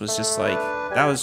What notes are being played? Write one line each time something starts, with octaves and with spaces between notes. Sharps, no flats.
A3
D4 B4
G3 G#5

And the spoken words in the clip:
was just like that was